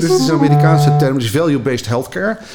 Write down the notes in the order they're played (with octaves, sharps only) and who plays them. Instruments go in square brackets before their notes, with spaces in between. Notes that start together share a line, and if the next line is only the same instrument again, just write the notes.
[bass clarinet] F#4
C4
E4
C#4
D3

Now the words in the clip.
dus het is een Amerikaanse term, dus value-based healthcare.